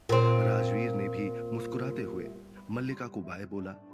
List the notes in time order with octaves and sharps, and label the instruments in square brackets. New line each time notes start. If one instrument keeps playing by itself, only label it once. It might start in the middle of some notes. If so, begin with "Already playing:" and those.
[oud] A#2 C4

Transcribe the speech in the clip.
राजवीर ने भी मुस्कुराते हुए मल्लिका को बाय बोला